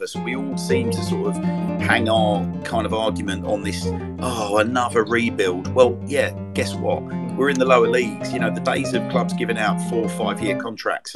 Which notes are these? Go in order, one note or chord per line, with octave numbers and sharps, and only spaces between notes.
F3 G#4
G#3
F3
G2 A#4
A#4
F3
F4
F3
G4
F3 D4
D#4
F3 D4
G#3 D#4
D4
G2 D#4
D4
G2
F3
F2 C4
D3
D4
F2
G#3 C4
F2
F2
D3
F2
F2 A#4
G#4
F2 G4
F2 D#4
F2 D4
G2 D#4
G3
D3
G2
D3 C4
D3 C4
G2 C4
G2 A#3
G3
G2
G3
G2
F3 F4
C3 G4
F3
G#3
F3
F3
C3 A#4
G#3
C3 D#5
F5
F3 D#5
C3
C3
D#5
G#3 D5
F3
F3
G#3
F3
G#3
A#4
F3 C5
G#3
C3
D5